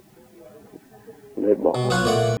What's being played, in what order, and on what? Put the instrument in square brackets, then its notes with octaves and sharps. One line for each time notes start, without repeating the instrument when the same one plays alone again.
[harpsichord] B2
[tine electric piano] B1 F#6 [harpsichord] B3 F4 C#5
[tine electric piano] A#2 A3 [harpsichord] A#3 D5 F#5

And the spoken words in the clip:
เลยบอกว่า